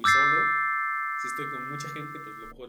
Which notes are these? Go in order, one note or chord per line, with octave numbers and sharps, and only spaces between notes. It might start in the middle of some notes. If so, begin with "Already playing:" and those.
D6 E6 G6 A6 C7